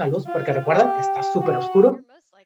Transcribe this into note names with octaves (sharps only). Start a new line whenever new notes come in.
F4
G4
F#4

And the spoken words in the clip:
la luz, porque recuerdan, está súper oscuro,